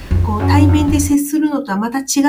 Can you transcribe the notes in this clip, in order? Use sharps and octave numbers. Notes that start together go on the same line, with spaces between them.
F2
F#2
F2
F2